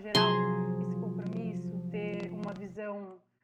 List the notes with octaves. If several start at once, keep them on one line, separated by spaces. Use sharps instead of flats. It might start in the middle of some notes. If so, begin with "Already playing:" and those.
C3 F3 F#3 G#4 A#5 C6 G#6